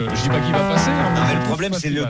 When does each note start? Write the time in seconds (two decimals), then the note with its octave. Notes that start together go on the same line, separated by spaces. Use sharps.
0.07 E1
0.30 B2
0.54 G3
0.76 E2
0.99 E1
1.22 B2